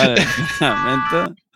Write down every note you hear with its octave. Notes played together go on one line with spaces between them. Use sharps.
C#6 G#6 D7 F#7
A5 D6 F#6 B6 E7
E6 A6 D7 F#7